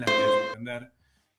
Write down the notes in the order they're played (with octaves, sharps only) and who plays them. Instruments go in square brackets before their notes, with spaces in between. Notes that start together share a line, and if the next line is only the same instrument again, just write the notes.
[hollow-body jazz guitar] C5